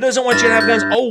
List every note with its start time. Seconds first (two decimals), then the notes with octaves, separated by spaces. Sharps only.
0.31 G2 E4 F6 A6 A#6
0.61 G6